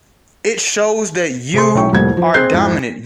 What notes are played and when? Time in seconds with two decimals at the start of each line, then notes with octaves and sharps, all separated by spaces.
1.54 C3 G#4 C6
1.75 B1 C#4 E4 G5 C#6
1.93 C2 F2 A2 G3 A#3 G#6
2.17 F3
2.34 C4 G#4 F#6 G6 C7
2.53 F2 G#2 E4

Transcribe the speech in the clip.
It shows that you are dominant.